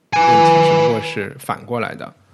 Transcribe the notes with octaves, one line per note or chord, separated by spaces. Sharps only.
B4 G#5